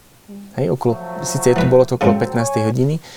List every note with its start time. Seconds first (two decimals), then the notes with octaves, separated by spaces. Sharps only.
0.86 F3 F#3 A3
1.56 E3 B4
2.01 G#2 C#3 F#3 C4 A4
2.38 C#5 G#5